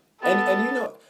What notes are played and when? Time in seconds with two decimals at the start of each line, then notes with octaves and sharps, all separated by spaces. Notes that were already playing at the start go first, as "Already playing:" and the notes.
0.23 B3 A4 A6